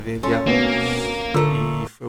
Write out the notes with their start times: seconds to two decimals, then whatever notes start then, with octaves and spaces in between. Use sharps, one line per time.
0.23 C#4 A4 C6
0.47 D2 B2 A#3 B3
1.34 A#2 D3 A3 A#4 E6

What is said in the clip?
ver? Yeah. Ei. E foi